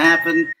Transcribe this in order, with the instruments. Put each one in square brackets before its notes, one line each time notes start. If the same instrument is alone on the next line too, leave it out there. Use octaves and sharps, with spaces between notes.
[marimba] A#6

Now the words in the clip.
happen.